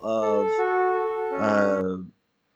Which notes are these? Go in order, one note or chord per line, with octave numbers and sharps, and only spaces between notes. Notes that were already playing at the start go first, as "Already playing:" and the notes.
A4
F#4
A4
C#4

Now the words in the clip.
of uh,